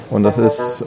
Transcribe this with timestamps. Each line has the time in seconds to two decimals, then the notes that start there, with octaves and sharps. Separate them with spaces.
0.24 D#3
0.41 D3
0.58 B2